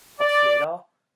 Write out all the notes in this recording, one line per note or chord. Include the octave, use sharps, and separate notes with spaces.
D5